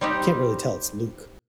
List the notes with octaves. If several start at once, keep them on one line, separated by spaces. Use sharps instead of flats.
G3 C4 D#4 G4